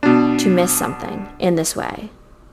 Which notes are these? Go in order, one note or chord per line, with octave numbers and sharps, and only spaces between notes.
B2 D4